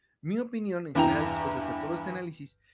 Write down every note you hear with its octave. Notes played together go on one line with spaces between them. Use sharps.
E2 G2 E4 G5 A#5 F7